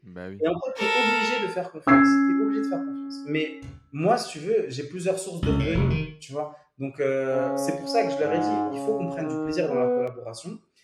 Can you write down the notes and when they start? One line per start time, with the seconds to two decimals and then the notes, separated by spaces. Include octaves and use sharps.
0.77 A4 A#4
1.87 C#4 E6 G#6 C7
5.42 C#2
5.59 A2
5.75 F1
5.90 D#3
7.31 C#3
7.80 C#4
8.21 G#2
8.67 C#3
9.20 D#3
9.68 B3